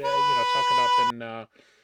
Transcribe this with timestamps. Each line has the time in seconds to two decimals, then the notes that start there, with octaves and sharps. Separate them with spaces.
0.05 B4